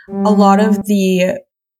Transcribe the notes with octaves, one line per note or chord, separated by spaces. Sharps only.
G3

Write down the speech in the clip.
a lot of the